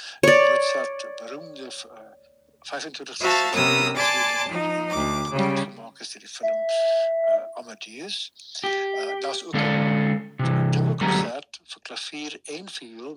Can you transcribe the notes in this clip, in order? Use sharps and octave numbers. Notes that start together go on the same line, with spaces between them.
C#5 D5
F#4 C5 E5 F5 A5
C3 B3 C#4 A#4 D#6 E6
D5 G#5 A5 C6 D6 A6
F3 D#4
D2 D6
C#3 G3
E5
G4
D3 G#3 C#4 A4 D5 F5
C3 E3
D2 F#3 A3 G4 G#4 A#5